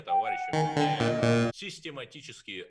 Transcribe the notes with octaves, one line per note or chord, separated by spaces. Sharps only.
G5
F#5
F#5
D#3 G#5
D3 G5
A#2 E5
D#5
A#2